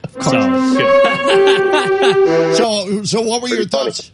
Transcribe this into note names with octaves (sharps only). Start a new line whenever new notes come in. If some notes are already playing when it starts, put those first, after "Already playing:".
C4
C#5
G4
G4
E3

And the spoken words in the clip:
Solid. Good. So, so what were your thoughts?